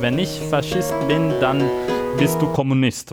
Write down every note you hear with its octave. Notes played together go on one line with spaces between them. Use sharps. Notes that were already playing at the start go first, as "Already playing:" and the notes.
Already playing: A#3 C#4
D#3
D#3
A#3 C#5
E4
C#4
E4
B2
B2
B3 G#4
E3 A#4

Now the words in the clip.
Wenn ich Faschist bin, dann bist du Kommunist.